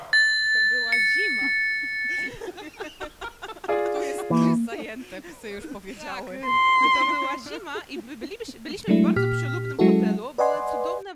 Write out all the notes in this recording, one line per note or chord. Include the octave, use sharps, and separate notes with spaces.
A6
C#7
F4 G#4 D5
E3 A#3
C6
F#3 G#3 A3 D4 E4
A#2 G4 F6 B6
F#3 G#3 C#4 E4 F#4 A4
B4 D5 D#5 F#5 G#5 C6